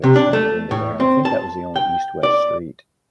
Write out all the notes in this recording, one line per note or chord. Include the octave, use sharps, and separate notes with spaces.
C3
D4
A3
A2
C4
A5
G5
D5